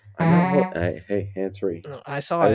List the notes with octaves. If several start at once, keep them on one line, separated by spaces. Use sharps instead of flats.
E3
F3
F#3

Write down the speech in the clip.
I'm not holding. Hey, hands free. No, I saw I it.